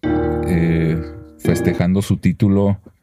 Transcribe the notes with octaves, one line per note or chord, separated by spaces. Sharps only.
D#2 A#2 D#3 D#4
F2 A#2 E4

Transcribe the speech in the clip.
eh, festejando su título